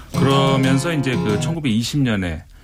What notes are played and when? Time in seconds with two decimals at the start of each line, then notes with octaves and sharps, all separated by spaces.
0.14 C#3 F3
0.30 D#3 F#3
0.47 F3 G#3
0.63 C#3 F3
1.13 C#3 F3
1.29 B2 D#3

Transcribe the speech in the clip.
그러면서 이제 그 1920년에